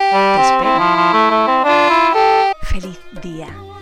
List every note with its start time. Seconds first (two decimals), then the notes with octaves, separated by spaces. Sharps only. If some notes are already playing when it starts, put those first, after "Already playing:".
Already playing: G4
0.13 G3
0.38 C4
0.63 C4 E4
0.79 F3
0.96 F3
1.13 A3
1.31 A3
1.47 C4
1.64 D4 F4
1.90 E4
2.15 G4 A4